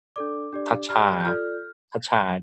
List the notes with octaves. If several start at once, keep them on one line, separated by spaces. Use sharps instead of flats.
D4 A4 D5 D6
D4 G4 D5
G4 D5 F6
G6
F4 A4 D5 F6